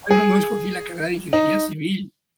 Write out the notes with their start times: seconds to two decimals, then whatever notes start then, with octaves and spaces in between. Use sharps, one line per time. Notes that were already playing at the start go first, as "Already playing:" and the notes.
0.10 G#4
1.33 D#4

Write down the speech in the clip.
Bueno, no escogí la carrera de ingeniería civil.